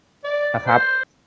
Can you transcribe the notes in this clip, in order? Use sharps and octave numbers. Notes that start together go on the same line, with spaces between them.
D5
C5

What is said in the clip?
นะครับ